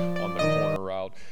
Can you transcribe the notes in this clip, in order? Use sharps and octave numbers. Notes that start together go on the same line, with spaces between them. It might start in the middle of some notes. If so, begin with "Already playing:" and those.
Already playing: F3 D5
D5
D#3 D#5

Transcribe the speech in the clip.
on the corner route.